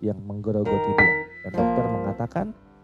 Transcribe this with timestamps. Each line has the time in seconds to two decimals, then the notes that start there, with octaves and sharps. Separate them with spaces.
0.65 D#3 A#4
0.98 B6
1.54 F3 A#3